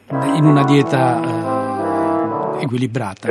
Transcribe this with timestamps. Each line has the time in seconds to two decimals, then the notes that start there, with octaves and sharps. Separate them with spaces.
0.10 D#3 G3 A#3 C4 E4
0.43 G3 A3 E4 F#4
0.79 E3
1.44 C4 G4
1.79 D#3 E3 A#3 E4
2.28 A1 D2 B2 D3 F#3